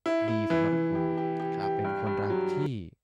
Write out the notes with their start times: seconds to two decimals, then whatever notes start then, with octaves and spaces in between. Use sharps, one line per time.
0.06 E4
0.28 E4
0.50 E3
0.72 E3
0.95 G4
1.17 G4
1.40 G4
1.63 G4
1.84 G2
2.07 G2
2.30 F#3